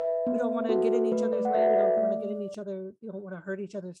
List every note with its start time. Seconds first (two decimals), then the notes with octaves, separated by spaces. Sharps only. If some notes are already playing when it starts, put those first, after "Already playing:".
Already playing: B4 E5
0.27 B3
0.69 F#4 A4
1.12 A3 B4
1.33 D5
1.45 F#5
1.54 F#4 A4 B4 E5
1.70 E5
1.76 D5
1.97 A3